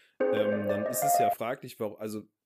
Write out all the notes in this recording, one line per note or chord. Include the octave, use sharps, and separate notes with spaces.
C4 D#4 G#4 C5
C5
D5
D5
D#5
F5
D#5